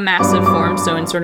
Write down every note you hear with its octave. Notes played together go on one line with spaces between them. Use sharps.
G2 F#3 B3 D4 D6
D6
D6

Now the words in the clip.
massive form, so in sort